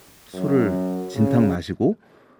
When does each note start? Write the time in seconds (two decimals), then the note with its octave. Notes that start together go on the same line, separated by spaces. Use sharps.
0.34 F#2
1.14 C#3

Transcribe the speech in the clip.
술을 진탕 마시고